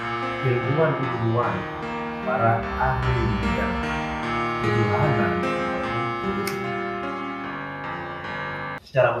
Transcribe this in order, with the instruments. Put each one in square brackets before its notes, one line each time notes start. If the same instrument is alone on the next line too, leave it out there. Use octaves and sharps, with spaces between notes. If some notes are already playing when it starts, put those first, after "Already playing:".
Already playing: [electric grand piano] C2 A#2
C4
F3
F2
D#3
A#3
G3
G#1
G2
A#3
D#3
A#2
G#3
F4
C4
A#2
G3
F4
C#4
G1
F2
G1